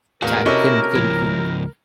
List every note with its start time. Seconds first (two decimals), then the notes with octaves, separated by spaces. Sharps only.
0.22 E2 A2 F#4 A#4 F5
0.46 C3 C#4 E4 F#4 A4 D#5 E6
0.95 C#2 F3 E4